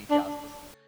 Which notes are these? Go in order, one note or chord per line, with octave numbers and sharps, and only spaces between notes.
D4